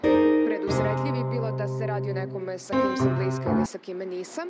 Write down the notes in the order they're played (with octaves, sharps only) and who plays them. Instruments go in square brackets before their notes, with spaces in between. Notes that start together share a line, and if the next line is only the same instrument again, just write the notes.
[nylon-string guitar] D#4 G#4 A#4 C5 D5
C3 G#3 G4
[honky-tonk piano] C4
C3
D2